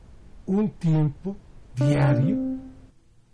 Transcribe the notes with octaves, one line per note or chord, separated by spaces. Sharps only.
D4
D3
D4
A#2
C4